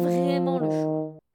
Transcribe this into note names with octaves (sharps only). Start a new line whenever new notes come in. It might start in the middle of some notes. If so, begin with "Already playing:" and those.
Already playing: F3
D#3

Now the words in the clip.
vraiment le choix?